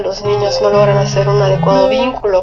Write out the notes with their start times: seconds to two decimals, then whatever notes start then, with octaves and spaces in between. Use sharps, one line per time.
0.25 B2
0.46 C5
0.73 C#3 G#3
1.13 C#3
1.55 E3
1.71 C4 C5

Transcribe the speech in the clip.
los niños no logran hacer un adecuado vínculo